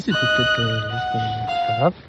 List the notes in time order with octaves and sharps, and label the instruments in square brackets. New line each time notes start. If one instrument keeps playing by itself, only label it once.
[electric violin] D#5 F#6
F#5
F5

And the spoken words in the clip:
c'était peut-être euh, juste pour... C'est pas grave.